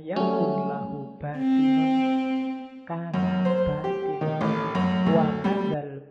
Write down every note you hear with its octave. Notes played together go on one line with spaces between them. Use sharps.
F#3 G3 A3 C#4
C4
F#2
C5
G4
D#3
A1
F#2
D2
G3